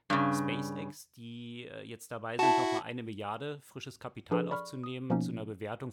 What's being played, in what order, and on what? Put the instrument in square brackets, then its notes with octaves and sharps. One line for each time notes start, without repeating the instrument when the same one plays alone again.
[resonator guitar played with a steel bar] G2 C#3
[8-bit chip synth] E4 F#4 [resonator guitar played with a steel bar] A5
[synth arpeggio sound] F3 D4 G#4 A4 B4
D5 B5 C#6 F6
D#6
B2 F3 A#3 B3 C#4 D#4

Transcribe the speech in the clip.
SpaceX, die äh, jetzt dabei sind, nochmal eine Milliarde frisches Kapital aufzunehmen zu einer Bewertung